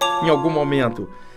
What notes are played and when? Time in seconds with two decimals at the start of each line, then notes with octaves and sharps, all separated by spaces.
0.01 F4 C#5 G#5 A5 D6 F7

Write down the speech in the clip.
em algum momento